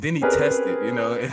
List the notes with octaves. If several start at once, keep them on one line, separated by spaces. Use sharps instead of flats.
C4 C#4 G4 G#4 A#4 B4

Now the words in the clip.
then he tested, you know, and